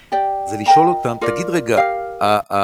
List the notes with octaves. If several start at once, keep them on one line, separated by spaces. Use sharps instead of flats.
G4 D5 G5
A#4 D#5 G5 A#5
F4 A#4 D5
G4 A#4 F5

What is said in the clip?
זה לשאול אותם, תגיד רגע,